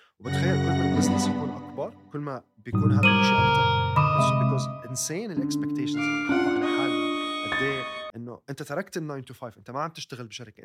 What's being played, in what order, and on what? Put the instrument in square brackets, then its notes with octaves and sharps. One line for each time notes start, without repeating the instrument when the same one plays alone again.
[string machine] F#2 C#3 F#5 A#6
G2 B3 D4 B5
[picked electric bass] G#2 F#3 G3 [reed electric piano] B2 D#4 D#6
[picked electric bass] G3 [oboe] A#4 [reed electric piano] C5 D6 G#6 [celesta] D#7 F#7
[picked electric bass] F#2 A#2 C#3
[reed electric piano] D3 [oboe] D#5 [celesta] B5 D6 E7
[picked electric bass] C3 G#3 C4 [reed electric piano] E5
[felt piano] D3
[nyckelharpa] F5 D6
[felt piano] D4 F4 [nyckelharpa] F#5
[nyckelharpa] D#5 C#6
[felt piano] A6